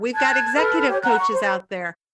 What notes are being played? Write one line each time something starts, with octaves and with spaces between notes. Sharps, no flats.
A5 F#6 G#6
A4 B4 F6
G4 C#5
F#5 A#5 F#6
C#6
C5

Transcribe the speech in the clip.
We've got executive coaches out there